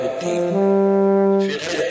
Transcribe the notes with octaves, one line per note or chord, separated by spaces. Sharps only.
F3
G3